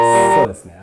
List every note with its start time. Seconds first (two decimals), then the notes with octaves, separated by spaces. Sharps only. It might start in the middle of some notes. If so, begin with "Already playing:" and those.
Already playing: A#2 A#5
0.12 G3